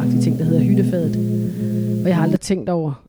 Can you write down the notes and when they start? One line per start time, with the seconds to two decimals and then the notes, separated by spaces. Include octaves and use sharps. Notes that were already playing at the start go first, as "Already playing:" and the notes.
Already playing: B2 G#3 B3
0.44 B2 G#3 B3
1.00 A#2 F3 G#3
1.57 A#2 F3 G#3
2.13 D3 G#3 D#4